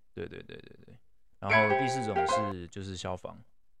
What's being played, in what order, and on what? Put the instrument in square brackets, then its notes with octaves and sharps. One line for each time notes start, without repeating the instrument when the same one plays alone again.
[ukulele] A4 E5 B5 [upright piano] G#6 C#7 D7
[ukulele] G4 C5
G4 A#4 F5
[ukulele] B4 C5 F5 [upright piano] C6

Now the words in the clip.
对对对对对。然后第四种是就是消防，